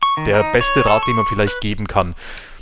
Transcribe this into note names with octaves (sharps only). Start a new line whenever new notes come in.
C#6
D#3
D#4
C#5
A4
C#6
B4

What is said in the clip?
der beste Rat, den man vielleicht geben kann.